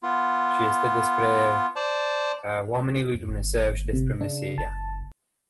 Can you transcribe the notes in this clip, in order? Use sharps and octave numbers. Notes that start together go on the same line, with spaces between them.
B3 F4
C5 D5 A5
F2
G1
C3
C#3 D4
F#1 A5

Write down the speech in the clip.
Și este despre uh, oamenii lui Dumnezeu și despre Mesia.